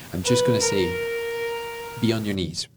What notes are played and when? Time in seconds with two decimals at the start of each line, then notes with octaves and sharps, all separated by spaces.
0.24 B4
0.62 A#4